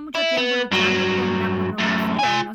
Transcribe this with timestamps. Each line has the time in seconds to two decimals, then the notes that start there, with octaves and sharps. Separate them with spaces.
0.15 E4
0.37 B3
0.71 G2 F#3
1.78 F#2 A2
2.19 F4 G#5